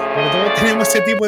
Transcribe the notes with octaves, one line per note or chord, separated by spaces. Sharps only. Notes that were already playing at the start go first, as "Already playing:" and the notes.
Already playing: D2 C#3 F3 A3
D#5
D5
C#5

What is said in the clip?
pero todos tenemos ese tipo